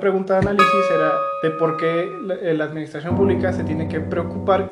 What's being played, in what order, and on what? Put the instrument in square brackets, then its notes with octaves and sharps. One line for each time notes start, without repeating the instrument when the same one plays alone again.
[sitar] C#5 [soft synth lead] D#6
[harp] F#1 G2 A#5 [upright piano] E2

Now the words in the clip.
pregunta de análisis era de por qué la, eh, la administración pública se tiene que preocupar